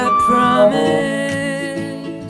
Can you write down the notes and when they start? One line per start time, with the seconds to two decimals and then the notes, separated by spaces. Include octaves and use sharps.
0.05 D6
0.56 G#3
0.72 D#3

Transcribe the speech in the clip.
I promise.